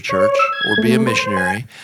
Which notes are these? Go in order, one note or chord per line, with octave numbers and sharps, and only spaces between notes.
C#5
E6
G#6
A3
C5
G#5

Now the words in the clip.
church or be a missionary.